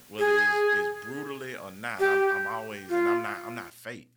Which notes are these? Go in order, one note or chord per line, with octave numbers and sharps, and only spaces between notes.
G#4
G4
F4